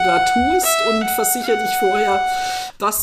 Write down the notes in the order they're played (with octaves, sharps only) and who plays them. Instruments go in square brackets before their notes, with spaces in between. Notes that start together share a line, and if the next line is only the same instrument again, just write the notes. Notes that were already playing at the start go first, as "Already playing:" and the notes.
Already playing: [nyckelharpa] F#5
E5
F#5
F#5